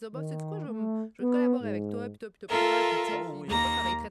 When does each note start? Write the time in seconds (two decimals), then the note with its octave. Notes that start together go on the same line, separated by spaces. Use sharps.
0.14 D#3
0.68 A3
1.21 B3
1.62 G#2
2.48 F4 A4 A#4 E5
3.48 D#2 A#3 A#5 A#6